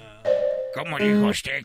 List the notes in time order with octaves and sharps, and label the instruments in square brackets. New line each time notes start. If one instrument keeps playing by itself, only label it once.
[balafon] C5 D5 D#5
[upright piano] G#3